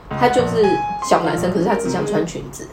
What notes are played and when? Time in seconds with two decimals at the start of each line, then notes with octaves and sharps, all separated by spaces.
0.11 C#2
0.23 F#5
0.38 A#1
0.64 G#5
1.02 C6
1.24 F4
1.38 A#1
1.55 C#4
1.69 A#4
1.85 C3
1.98 G#3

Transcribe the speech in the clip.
他就是小男生，可是他只想穿裙子。